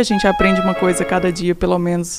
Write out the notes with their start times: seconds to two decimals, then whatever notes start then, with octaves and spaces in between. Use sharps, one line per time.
0.11 G#5
0.39 E5
0.74 A2 C#3 C#5